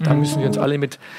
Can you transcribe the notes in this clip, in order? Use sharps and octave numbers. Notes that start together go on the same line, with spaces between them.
D3 D4
D#4
G#3